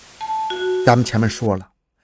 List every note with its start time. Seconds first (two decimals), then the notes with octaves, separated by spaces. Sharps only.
0.21 A5
0.50 F#4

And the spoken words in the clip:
咱们前面说了。